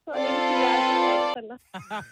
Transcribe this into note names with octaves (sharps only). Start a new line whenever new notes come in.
C4 F4 A4 D5
B4
D5